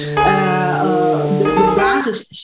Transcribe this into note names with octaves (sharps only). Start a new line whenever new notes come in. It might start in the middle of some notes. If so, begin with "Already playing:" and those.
Already playing: D3
G#4 G#5
D#3
D3
D#3 G#4 G#5
A4 A5
G#4 G#5
G4 G5